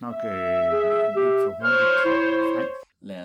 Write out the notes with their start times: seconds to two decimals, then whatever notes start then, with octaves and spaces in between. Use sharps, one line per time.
0.11 E5
0.71 G#4
1.16 G4
1.63 C5 C#5 F6
2.05 E4